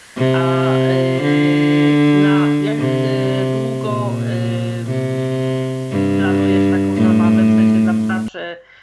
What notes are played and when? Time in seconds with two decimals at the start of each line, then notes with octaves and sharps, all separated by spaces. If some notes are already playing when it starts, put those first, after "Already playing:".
0.17 C3
1.22 D3
2.78 C3
3.83 A#2
4.87 C3
5.91 G2
6.96 A2